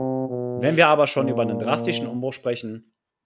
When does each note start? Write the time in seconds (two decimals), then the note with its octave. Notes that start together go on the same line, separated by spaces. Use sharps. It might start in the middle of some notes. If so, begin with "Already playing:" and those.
Already playing: C3
0.29 B2
1.18 A#2
1.63 A#2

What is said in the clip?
Wenn wir aber schon über einen drastischen Umbruch sprechen,